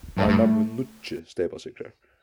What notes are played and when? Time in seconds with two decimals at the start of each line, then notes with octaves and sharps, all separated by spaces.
0.18 G2 A3
0.28 G2